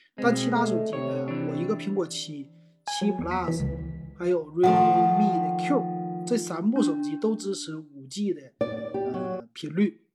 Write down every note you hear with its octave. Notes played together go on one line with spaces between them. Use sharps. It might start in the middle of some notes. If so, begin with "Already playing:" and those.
B2 G#3 C4
A3
C3 C#5
E3 D4
G#5
F#3
E2
B6
E3
C#2
D#3 F3 A3 F#5
D4
D5
G4
F#3